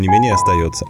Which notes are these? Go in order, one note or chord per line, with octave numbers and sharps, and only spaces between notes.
G#5
B5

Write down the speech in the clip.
не менее остается.